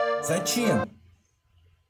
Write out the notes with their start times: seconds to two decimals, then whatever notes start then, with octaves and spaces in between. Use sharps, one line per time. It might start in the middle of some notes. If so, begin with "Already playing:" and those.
Already playing: A#3 D5
0.17 D3
0.61 F3 C5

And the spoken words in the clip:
Зачем?